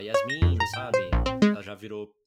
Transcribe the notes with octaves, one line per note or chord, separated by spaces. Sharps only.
C#5
A#6
F2
A#5
G5
C5
A#1
C4
G#3